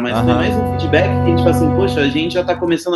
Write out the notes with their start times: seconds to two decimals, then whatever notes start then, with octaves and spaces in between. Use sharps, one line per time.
0.14 C#2 F#2 B3